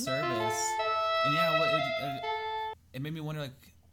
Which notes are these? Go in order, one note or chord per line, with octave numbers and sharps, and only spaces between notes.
E5
F4
A4
E5
F5
A4